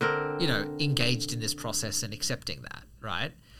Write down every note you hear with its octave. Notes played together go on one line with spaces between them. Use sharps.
D3 C4 A#4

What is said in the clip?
you know, engaged in this process and accepting that, right?